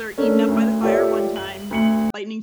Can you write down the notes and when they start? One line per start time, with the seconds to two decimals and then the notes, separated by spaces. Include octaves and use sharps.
0.18 A3 A#3 C#4 D4 C#5
0.48 D2
0.83 F4 G4 A4 C#5 D5 E5
1.36 F#7
1.71 D2 C#7 F#7